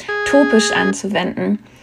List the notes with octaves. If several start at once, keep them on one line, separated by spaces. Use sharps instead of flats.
G#4